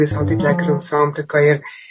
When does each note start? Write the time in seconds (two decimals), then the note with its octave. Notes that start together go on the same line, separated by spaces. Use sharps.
0.11 G#2
0.20 G2
0.30 A2
0.39 F#3
0.49 F3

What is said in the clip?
Dit is altyd lekker om saam te kuier.